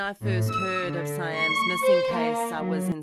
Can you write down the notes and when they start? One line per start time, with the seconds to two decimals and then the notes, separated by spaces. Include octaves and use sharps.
0.22 A2
0.51 E6
0.86 D3
1.37 C#6
1.82 C5
2.13 A#3
2.58 F#3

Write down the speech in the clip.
I first heard of Siam's missing case, I was in